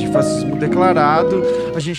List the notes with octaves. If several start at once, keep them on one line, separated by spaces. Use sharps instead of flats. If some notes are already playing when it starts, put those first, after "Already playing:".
Already playing: G#2 D#3 F#3 C#4 F5
D#5
A#2 F3 G#3 C#4
B4
B4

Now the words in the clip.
de fascismo declarado, a gente